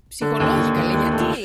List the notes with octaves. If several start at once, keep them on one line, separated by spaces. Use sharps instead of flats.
D3
D#2
D#2
D#2
D#2
A3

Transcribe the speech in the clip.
Ψυχολόγικα, λέει, γιατί;